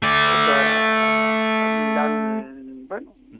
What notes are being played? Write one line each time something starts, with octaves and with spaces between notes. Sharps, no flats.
A3 D5